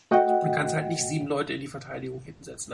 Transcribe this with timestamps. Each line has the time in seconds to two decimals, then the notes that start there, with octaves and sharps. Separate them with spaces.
0.11 A3 F#4 D#5 F#5 G5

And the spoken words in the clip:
und kannst halt nicht sieben Leute in die Verteidigung hinsetzen.